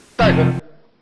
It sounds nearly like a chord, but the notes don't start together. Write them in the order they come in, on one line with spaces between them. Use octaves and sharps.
F2 C3 F3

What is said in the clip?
但是呢，